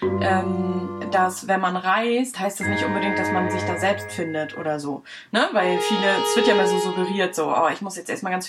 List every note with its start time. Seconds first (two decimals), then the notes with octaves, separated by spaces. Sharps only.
0.02 G2 D4 F4 F#4
2.61 G#2 D#4 G#6 C7
5.58 G#4 A#4